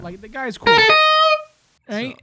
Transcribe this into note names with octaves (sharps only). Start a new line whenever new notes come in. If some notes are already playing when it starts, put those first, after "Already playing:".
A#4
A4
D#5